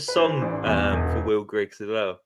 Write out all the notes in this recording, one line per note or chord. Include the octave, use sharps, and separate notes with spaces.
B4
E3 C5
A1 D5
E2
E1